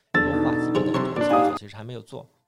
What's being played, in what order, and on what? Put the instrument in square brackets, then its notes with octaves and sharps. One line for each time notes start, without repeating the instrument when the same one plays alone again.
[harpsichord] E2 [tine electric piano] D4 A4 [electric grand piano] E6 A6
[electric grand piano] B2 [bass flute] D#4
[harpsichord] C3 F4 G#4
[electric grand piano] C3 [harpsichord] C#5 A5 C6
[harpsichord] A#2 [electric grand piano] D4 D5
[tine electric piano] D#4 G4 [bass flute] F5 [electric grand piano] G#5 D#6